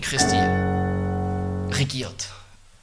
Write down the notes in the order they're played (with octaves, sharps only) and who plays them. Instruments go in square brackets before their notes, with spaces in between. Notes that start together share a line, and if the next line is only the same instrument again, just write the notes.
[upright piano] F#1 F#5 A6